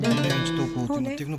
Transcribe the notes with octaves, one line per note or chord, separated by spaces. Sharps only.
A#3
D3
D4
F3
E3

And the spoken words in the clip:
Да. Извинявай, че толкова ултимативно,